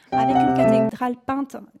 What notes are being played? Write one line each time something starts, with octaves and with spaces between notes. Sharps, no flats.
C3 G5
C3
F#5
C3
E5
A3